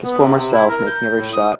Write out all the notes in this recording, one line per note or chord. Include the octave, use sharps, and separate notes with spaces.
B3
C3
C3
E4
A#4
G6
A2
D#6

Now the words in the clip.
his former self, making every shot,